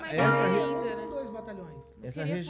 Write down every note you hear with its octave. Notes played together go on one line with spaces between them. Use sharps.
C#3 A#3